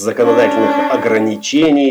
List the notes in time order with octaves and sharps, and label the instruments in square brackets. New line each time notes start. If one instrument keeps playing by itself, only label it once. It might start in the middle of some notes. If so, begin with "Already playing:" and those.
[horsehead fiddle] C#4 D4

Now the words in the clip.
законодательных ограничений,